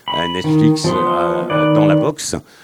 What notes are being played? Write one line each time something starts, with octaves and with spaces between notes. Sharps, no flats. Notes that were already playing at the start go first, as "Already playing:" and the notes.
B5
D#3
F3 B3 C6
D#3 B4 D5